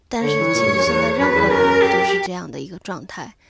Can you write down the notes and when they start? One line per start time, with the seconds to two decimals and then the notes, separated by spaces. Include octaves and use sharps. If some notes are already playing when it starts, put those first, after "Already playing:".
0.23 D3 C#5
0.39 E3
0.55 A#2
0.66 G2
0.76 F#2
0.86 E2
1.19 F#2 B4
1.35 E2
1.50 F#2 A#4
1.82 G4